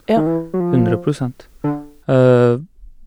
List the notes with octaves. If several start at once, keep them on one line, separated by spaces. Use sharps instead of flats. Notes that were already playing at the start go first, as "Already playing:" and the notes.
D#3
E3
F#3
F3
D3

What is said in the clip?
Ja. 100 uh,